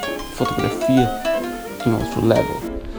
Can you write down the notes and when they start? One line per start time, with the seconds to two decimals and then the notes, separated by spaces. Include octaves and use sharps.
0.03 C#5
0.19 C6
0.45 C#6
0.59 G4
0.81 E4
0.97 F#5
1.25 E4
1.43 F4
1.80 F5
2.00 G#5
2.35 A#4